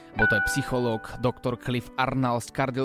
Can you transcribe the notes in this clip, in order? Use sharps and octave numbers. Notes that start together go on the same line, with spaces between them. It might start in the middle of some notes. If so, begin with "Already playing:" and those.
G5 F#6